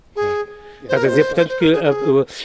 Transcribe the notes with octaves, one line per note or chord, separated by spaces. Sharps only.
G#4
C5
A#4
D#5
C5
C5
C5
A#4
G#4
A#4
G#4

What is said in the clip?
Claro. Estás a dizer, portanto, que uh,